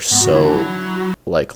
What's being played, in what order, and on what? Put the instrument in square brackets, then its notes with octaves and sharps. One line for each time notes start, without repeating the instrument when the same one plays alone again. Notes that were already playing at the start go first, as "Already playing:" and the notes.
[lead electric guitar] G#2 [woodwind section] B3
[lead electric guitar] D3 [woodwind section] F#4
[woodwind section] E4
[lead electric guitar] E3 [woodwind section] D4
[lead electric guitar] F#3 [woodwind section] E4
[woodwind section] F#4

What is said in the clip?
so like